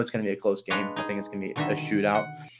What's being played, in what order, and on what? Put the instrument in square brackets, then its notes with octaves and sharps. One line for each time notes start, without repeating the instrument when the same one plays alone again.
[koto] G#3 D4 B4 C#5 D#5 F5
D#4 G#4
B2 D3 D#3 G3 D#5 E5
F#5